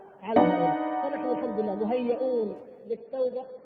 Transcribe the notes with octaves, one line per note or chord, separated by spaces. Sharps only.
D4 D#4 B4 F#5